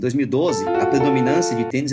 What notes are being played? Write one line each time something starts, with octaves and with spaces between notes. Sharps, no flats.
A4
F4
F#4
A4
F4